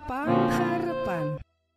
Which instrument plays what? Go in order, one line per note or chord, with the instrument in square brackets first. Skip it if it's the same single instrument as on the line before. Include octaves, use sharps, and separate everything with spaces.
[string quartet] A#2 D3 F3 C4 C#4
E4
C5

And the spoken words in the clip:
Pangharepan